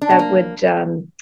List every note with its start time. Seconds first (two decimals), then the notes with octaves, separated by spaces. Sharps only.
0.02 D4
0.10 B2
0.19 A#3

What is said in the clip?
that would um,